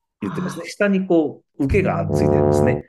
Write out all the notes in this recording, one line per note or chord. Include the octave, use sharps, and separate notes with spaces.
G2 D#3
D2